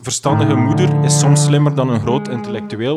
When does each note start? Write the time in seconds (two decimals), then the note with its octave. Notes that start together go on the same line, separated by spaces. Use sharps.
0.25 A2 D#3
0.70 D3 F3
2.02 G#3